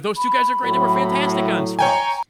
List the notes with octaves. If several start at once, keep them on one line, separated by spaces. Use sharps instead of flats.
B5
A2 F#3
C#5 G5 G#5 A#5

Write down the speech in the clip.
Those two guys are great. They were fantastic on Scrubs.